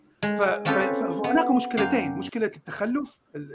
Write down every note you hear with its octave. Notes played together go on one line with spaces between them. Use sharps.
G#3
C4 C#4 F4 G4 A4 B4
B3
F#2 G4 F5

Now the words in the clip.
فهناك مشكلتين. مشكلة التخلف